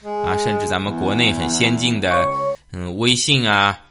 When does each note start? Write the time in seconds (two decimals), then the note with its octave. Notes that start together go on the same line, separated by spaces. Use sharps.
0.02 G#3
0.84 E2
2.11 C#2 C#5 C#6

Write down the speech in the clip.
啊，甚至咱们国内很先进的，嗯，微信啊。